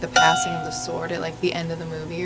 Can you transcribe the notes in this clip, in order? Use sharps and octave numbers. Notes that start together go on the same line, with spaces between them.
F5 F#5